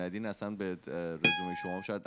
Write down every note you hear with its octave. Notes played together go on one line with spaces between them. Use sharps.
G#5